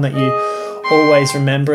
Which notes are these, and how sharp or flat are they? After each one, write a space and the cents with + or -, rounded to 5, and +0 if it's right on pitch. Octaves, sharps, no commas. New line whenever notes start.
G#4 +0 D#5 +0
G5 +0 C6 +0